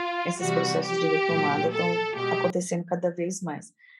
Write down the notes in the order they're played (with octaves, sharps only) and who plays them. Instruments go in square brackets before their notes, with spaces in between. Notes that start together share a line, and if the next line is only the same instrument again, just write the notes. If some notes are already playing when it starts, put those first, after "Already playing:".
Already playing: [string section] F4
C3 E3 G3 F#4
G4
A#2 F#3 A3
A4
B2 G#3 G4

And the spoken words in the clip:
Esses processos de retomada estão acontecendo cada vez mais.